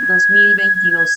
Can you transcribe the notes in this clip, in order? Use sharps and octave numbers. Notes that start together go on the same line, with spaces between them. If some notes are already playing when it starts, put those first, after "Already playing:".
Already playing: G#6
G#6